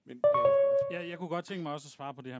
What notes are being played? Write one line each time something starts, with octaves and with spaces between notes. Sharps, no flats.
D5
C#6
C#5